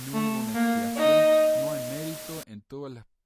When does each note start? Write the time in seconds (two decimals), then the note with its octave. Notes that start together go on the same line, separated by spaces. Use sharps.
0.13 A3
0.55 A#3
0.98 D#4